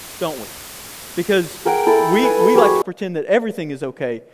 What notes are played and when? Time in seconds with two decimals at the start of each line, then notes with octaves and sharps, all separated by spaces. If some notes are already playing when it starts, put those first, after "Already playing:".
1.65 G#4 A#4 F#5 G5
1.86 E4 A4
2.23 B4 G#5
2.40 A4
2.54 F#3 G4 G#4 C#5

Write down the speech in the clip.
don't we? Because we, we like to pretend that everything is okay.